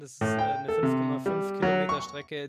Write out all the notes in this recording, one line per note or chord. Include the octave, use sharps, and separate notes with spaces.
A2
G5
A4
C3
G3
F#3
C#6